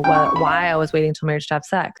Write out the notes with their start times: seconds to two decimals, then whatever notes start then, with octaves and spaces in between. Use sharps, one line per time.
0.04 G5
0.15 C#6
0.25 C#6
0.36 B5
0.47 F5